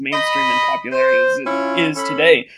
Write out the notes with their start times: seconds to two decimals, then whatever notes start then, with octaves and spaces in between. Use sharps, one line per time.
0.13 D#5 B5
0.92 C5
1.45 C#4 E4 F4
1.96 C#4 A4 B5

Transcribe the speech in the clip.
mainstream and popular as it is today.